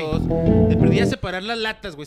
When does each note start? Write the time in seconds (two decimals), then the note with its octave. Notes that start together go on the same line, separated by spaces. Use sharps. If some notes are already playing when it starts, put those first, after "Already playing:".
0.12 E1
0.30 E3
0.46 A#1 F#2 A3
0.79 A#2 D#3 G3 B3
0.95 G2